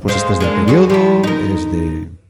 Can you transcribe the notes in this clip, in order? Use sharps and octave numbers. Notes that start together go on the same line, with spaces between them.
G#3 C5 F5
G#3 A#3 D4
D#2 F#4 G#4
F3 E4
D#4 A#4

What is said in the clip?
Pues esta es del periodo, es de.